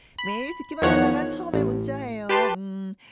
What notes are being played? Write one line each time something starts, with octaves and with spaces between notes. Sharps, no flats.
B5
E2 D#3 F3 C#5 F#5
A1
G4 B4 A5 C6